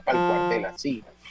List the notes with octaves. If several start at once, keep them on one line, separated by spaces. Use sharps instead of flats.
F3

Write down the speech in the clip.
para el cuartel así.